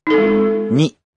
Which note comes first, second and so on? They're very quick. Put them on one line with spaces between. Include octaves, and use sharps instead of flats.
D#4 A4 C4 G#3 F4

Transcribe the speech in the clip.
Ni